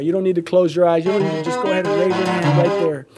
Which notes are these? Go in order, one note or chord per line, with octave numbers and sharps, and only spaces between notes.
G#3
D#3
B3
D#4
G3
G#2
G#2
C#3
G3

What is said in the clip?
You don't need to close your eyes. You don't need to just go ahead and raise your hand right there.